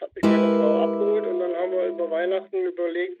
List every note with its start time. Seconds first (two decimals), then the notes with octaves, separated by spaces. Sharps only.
0.23 G#3 E4 G4 A#4 B4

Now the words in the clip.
hat mich meine Frau abgeholt und dann haben wir über Weihnachten überlegt,